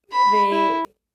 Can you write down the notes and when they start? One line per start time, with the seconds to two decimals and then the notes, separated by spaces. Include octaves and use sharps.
0.12 B5
0.51 E4